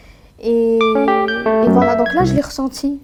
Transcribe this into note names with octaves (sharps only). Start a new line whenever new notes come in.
D6
C#4
G4
G6
A3
F#2
E5
G#6
C2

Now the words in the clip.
Et, et, voilà, donc là, je l'ai ressenti.